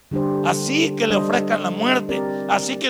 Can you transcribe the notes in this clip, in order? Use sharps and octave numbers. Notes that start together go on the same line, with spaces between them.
D3 G3 D4 G4 C5
G3 D4 A4 C5 D#5
C4 G4 A#4 D5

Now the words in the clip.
Así que le ofrezcan la muerte, así que